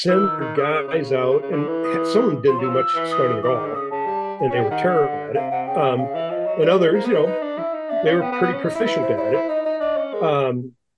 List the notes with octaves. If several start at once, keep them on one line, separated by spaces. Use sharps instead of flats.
E3 E6
D#3
D#3
D3 D#6 E6
C#3
C#3
C#3
C#3
C#3
C#3
D3
E3
D#6
F3 C6
F#3
E6
F3
E3
D#6
E3 D6
D#3
D3
C#3 D#6
C#3 A5
G3
G#5
C#4
G3 G5
D#3 F#5
D3
C3 F5
C3 F#5
C#3 G5
C3
C#3 F5
E3 E5
F3 D#5
F#3
G3 D5
G#3
A#3 C5
B3
B4
D#4
D#4 B4
D4
E4
D#4
D4 E5
C#4 F5
B3 G5
B3
F#5
B3
C#4
D#4
E4
E4 B4
C5
E4 C5 D5
E4
D#4 D#5
D#4 D#5
D4 D#5
C#4
G#3 A#4